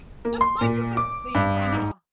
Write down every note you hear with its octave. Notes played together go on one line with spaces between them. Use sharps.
A#3
C6
A#2
D6
G2
G#2